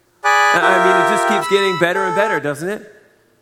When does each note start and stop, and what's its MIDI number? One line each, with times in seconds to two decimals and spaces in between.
0.24 0.56 68
0.24 0.56 74
0.24 0.56 80
0.24 0.56 83
0.24 0.56 86
0.24 0.56 90
0.62 1.40 65
0.62 1.40 67
0.62 1.40 70
0.62 1.40 76
0.62 1.40 79
1.42 1.80 83
1.42 1.80 88
1.94 2.37 69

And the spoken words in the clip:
I mean, it just keeps getting better and better, doesn't it?